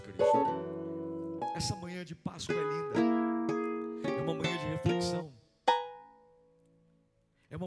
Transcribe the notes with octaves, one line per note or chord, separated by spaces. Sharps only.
G#4 B4 C#5 D5 A5
C#4 G#4 A4 C#5
F#2 E3
G#5
G#4 B4
A#3 E4 A#4
G#4
C#4 G4
C5 E5 F#5 A5
F3 A#4
B4 G#5 A#5